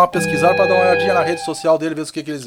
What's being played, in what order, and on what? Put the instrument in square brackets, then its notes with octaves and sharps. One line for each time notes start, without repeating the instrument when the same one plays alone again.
[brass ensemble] G2 B4 [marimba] E3 G3 D#4 [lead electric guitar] G5 [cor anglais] G#5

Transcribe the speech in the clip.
uma pesquisada, pra dar uma olhadinha na rede social dele, ver o que, que, eles,